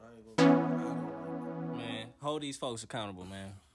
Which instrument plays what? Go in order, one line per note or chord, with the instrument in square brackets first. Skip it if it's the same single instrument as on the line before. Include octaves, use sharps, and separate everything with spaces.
[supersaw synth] E3 B3 C#4